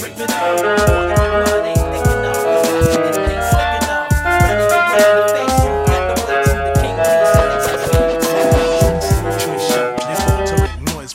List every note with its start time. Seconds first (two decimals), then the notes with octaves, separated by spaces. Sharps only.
0.17 D4
0.40 F3
0.62 G#3
0.86 F3
1.08 G#3
1.30 G#3
1.53 E3
1.76 C#3
1.98 B3
2.21 C#3
2.43 E3
2.66 E3
2.89 D#3
3.11 G3
3.34 A#3
3.56 D4
3.79 D4
4.02 D4
4.25 F4
4.47 G#3
4.69 F4
4.92 G#3
5.14 G#3
5.37 C4
5.60 C#3
5.83 F#3
6.05 A#3
6.28 C#3
6.50 C#3
6.72 F#2
6.96 E3
7.18 G#3
7.41 C#3
7.64 E3
7.86 E3
8.09 E3
8.31 G2
8.54 E3
8.77 G2
8.99 G2
9.21 G2
9.44 G2
9.67 B2
9.90 B2
10.12 G3
10.34 G3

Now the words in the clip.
Rip it up. The water be blood ain't thick enough. Yo, Mexican ain't slick enough. Choice shot, this altering noise.